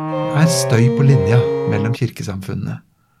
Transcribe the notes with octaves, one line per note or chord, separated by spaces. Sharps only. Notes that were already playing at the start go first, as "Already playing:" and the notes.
Already playing: D#3
C5
C3 C#5
A#2 A#4
C3 A#4
C#3